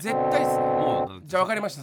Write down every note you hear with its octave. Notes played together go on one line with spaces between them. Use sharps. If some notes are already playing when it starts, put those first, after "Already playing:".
B2 D3 C4